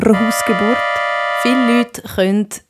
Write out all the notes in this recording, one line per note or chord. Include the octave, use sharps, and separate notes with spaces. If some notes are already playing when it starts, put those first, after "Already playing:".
D5 D#5 F5 B5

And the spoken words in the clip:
einer Hausgeburt? Viele Leute können